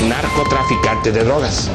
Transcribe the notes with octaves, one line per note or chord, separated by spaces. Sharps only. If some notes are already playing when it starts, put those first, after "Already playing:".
C6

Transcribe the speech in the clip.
Narcotraficante de drogas.